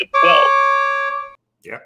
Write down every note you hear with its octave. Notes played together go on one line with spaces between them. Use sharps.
C#5 D6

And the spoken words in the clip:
of 12. Yeah,